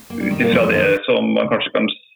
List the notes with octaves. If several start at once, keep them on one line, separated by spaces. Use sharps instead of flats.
A#3
G3
D#3
G3 A#3
F3
F3
D#3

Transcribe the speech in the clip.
ut ifra det som man kanskje kan